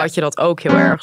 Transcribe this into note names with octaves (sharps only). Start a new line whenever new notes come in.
F3 G3 B3 C#4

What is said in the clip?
had je dat ook heel erg.